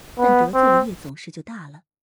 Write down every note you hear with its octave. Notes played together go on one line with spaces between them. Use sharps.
B3
C4